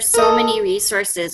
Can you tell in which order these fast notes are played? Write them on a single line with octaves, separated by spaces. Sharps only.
A#4 D#5 A4